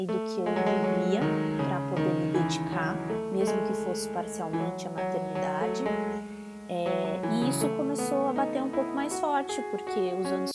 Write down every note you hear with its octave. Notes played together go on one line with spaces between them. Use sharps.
A3
G#3
F#3
G#3
F#3
D#3
C#3
D#3
E3
F#3
A3
A3
G#3
E3
F#3
F#3
F#3
A3
G#3
F#3
F#3
E3
C#3
A3
B3
D#4
E4
F#4
G#4
F#4
C#4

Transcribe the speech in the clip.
e do que eu vivia para poder me uhum. dedicar, mesmo que fosse parcialmente à maternidade. É, e isso começou a bater um pouco mais forte, porque os anos